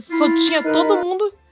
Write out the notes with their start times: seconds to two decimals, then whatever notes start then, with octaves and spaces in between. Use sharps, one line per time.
0.11 E4 F4
0.65 D#4 A#4 B4